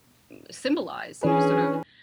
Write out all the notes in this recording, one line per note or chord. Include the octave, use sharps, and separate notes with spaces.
E3 C#4 D4 G#4 B4